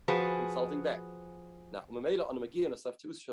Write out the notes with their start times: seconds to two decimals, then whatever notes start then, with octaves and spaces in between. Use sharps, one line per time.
0.08 F3 F#4 G#4 B4 C5